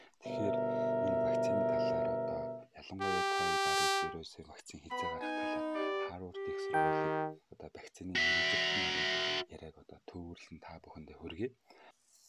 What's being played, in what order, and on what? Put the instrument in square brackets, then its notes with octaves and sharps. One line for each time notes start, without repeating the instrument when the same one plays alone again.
[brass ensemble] G1 B2 A#4 E5
[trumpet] G4
[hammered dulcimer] B3 [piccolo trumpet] B5
[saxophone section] D#4 [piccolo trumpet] G#5
[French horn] G4 [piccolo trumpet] D5
[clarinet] G4
[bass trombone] D#3 [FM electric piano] G5
[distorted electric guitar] F#4 E5